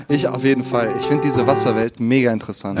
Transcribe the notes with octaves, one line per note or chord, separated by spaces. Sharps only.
C3 F#3 G4
F#4
G4
A4
G4
A2 F#3 G4
F#4
G4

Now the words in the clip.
Ich auf jeden Fall. Ich finde diese Wasserwelt mega interessant.